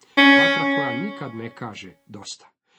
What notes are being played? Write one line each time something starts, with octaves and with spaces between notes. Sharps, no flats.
C#4